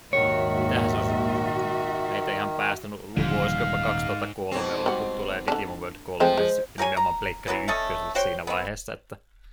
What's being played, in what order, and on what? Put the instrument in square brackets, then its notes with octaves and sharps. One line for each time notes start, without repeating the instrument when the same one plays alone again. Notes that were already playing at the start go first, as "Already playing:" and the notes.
[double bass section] A#1 D#2 G#2 [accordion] D#3 [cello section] F#4 E5 [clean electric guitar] C#5
[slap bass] D#1 G3 [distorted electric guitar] G#2 [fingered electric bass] D3 F3 [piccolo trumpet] F5
[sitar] G#2 B2 C4
[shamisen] G3 F#4
D3 D4
[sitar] F3 [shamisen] G#3 A3 C4 [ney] C5
[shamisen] G#3
[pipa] G4 A#4 C#5 G#5
A#5
E3 F#3 B3 C#4
A3 C#4 A4 D#5
F#4 C5 C#5 G5
B3 C4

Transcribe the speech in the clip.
Mitähän se olisi... Meitä ihan päästänyt luvun, olisiko jopa 2003 ollut, kun tulee Digimon World 3, niin siis nimenomaan Pleikkari ykköselle siinä vaiheessa, että